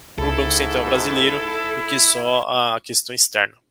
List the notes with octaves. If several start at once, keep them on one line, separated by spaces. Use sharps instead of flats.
C#2 G#2 E4 A4